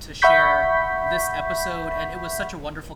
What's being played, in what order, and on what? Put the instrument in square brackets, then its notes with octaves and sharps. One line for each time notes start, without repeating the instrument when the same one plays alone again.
[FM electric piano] E5 F#5 B5 C#6 G6 B6